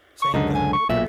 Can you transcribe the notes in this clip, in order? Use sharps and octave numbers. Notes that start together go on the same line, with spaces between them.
C#6
C#2 F#2 D3 D#4
G#5
C#6
B1 A#2 E5